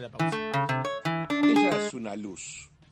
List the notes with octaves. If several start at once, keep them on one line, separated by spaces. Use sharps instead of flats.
E3
A3
C#3
C3
C#5
E3
D4
D4
G#4
G#3